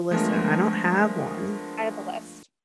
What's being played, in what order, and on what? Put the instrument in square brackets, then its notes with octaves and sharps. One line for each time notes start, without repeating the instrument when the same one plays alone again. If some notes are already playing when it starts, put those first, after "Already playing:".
[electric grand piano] F3 G#3 A3 B3 D4 A#4